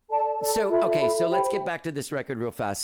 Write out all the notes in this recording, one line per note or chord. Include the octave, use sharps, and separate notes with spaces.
A4 D5 A5
A4 D5 A5
F4 A4 E5 B5
F4 A4 E5 B5
G4 C5 G5 B5